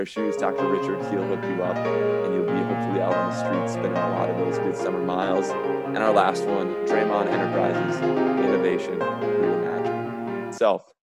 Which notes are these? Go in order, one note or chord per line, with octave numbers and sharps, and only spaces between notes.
G#3 A#4 C#5
C#3
C#3 G#4 C5
C#3
A#2
G3
G3
A#2
D#5
G#3 A#4 C#5
G#3
G#3
A#2
A#2
A#2
A#2 C5 D#5
A#2
C5
A#2 A#4 C#5
F3
A#2 C5 D#5
A#2 A#4 C#5
C#3 A#4
G#4
G4 A#4
G3
G3 F4 G#4
C#3
C#3 D#4 G4
G4 A#4
G3
G#4 C5
C#3 G4 A#4
C#3
F3 G4 A#4
G#3
G#3 F4 G#4
G#3
F3 D#4 G4
F3
F4
A#2 D#4 G4
F3
D#3 F4
F4
C3
F4 G#4
C3 D#4 G4
F4 G#4
G3 G4 A#4
A#4 C#5
G#3
G#3
A#4
A#2 G#4 C5
G#3 F4 G#4
G#3 D#4 G4
A#2
G4
A#2 F4
A#2
G3 F4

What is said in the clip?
of shoes, talk to Richard. He'll hook you up, and you'll be hopefully out on the streets spinning a lot of those good summer miles. And our last one, Draymond Enterprises, Innovation Reimagined. So